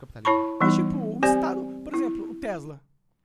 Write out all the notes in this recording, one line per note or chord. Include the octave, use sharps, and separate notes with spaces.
E4 C#5 A5 B5 C#6
E3 G3 B3 D#4
C4 G4 C5 D5 G#5
E4